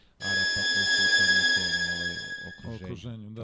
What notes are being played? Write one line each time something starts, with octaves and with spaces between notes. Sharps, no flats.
G#6 A6